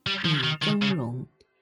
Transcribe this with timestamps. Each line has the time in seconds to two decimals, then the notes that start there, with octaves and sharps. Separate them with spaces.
0.07 G3
0.25 F3
0.44 D#3
0.63 D#3
0.82 C#3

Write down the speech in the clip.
与“峥嵘”